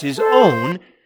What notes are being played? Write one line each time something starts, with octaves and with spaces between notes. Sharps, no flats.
A4 C5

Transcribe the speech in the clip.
his own.